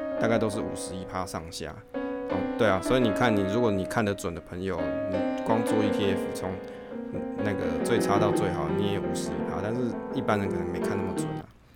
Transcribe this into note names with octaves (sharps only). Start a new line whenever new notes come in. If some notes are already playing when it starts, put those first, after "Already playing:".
Already playing: C#4 D#4
C#4
C4 D4
B3 C#4
B3 C#4
C4 D4
E4
D4 E4
C#4 D#4
D4
C#4 D#4
C#4 D#4
C4 D4
B3 C#4
C4 D4
A#3 C4
G#3 A#3
A#3 C4
A#3 C4
B3 C#4
A#3 C4
F#3 G#3
E3 F#3
D#3 F3
D#3 F3
F3 G3
A#3 C4
A3
A#3
A3 B3
A#3 C4
A3 B3
G#3 A#3
G3 A3
F3 G3
A#3
G3 A3
D#3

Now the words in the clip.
大概都是五十一趴上下。哦，对啊，所以你看，你如果你看得准的朋友，你光做 ETF 从 那个最差到最好，你也五十一趴，但是一般人可能没看那么准啊。